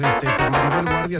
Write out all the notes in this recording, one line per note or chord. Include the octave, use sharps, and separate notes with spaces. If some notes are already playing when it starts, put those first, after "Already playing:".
A#3 B3 C#4 F4 A4
D4 E4 C5 C#5
D#3 F#3 D#4 F#4
B2 D3 A#3 C4 C#4 F4
B2 D#3 F3
B3 A4